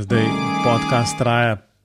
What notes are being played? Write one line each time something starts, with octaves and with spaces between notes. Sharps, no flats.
D#3 G3 A3 C#4 G#4 D6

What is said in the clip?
Zdaj podcast traja